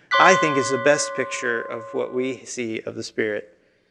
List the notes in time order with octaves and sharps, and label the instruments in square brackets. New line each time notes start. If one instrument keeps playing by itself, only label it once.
[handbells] C#5 C6 D6 F#6 B6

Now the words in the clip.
I think is the best picture of what we see of the Spirit.